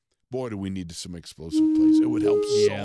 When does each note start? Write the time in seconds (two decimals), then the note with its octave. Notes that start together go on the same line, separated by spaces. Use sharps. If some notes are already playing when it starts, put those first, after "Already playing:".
1.52 D#4
2.23 G#4